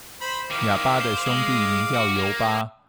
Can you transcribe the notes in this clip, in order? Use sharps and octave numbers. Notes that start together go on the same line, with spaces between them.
C5 B5
D#3 E4 F5 D6
C5
G#3
F#4
A#3